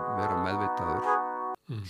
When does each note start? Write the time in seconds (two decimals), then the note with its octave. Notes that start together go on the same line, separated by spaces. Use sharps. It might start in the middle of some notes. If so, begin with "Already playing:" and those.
Already playing: G#3 B3 F#4
0.16 A4
0.45 B3 D#4 F#4
1.05 G#4 B4